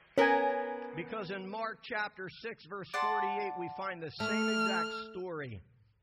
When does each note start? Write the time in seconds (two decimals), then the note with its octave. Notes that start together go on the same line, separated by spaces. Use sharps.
0.18 B3 C#4 A#4 G#5
2.94 D5 F#5 A5 C6
4.20 A3 F6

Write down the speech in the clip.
Because in Mark chapter 6, verse 48, we find the same exact story,